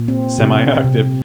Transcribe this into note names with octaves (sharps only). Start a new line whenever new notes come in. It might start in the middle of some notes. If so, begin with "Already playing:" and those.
Already playing: A#2
C4
C3
C3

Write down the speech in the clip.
semi-active.